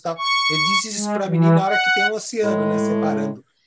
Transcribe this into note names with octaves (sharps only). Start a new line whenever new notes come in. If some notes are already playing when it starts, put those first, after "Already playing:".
C#6
G#3
E3
F#5
A2 G#3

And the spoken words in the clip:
tal. Ele diz isso para a menina na hora que tem um oceano, né, separando